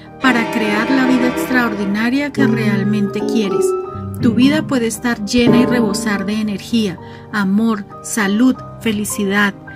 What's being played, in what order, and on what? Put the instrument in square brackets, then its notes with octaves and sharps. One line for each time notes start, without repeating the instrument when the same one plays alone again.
[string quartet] E3 G3 D4 D#4
[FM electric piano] C3 A3 G4 A4 D#6 G#6
A3 C#4 F#4 G#4 F#5 A5
F#4 G4 E6
G2
A#2 C#3 E3 F3 G3 G#3
[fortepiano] D#2 D3 G#3